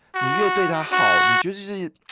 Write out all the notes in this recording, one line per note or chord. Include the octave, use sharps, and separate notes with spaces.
F#4
F#4